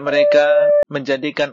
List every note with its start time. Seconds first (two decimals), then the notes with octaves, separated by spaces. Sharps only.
0.06 E5
0.10 D5